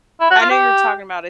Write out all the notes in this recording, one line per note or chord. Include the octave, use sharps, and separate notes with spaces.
E4
F#4
F4
G4